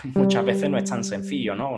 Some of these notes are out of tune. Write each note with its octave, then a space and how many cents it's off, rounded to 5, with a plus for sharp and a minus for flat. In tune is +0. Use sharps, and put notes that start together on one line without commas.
G3 -5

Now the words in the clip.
muchas veces no es tan sencillo, ¿no?